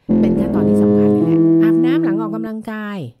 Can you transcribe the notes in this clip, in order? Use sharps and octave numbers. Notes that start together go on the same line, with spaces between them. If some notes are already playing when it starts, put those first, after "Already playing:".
F1
C2
G#2
E3